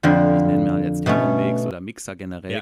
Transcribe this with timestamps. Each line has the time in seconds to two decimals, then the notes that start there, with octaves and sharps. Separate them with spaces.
0.03 F2 D3 F3
1.06 B2 A3 C#4